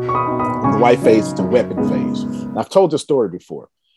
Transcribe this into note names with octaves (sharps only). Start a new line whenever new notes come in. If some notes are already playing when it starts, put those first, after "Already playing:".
Already playing: B2
C#6
B5 D#6
B3 D#4
B5 D#6
C#3 G#5 C#6
F#3 D#4
F#2
C#3 G#3 B3 D#4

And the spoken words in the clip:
The white phase is the weapon phase. And I've told this story before.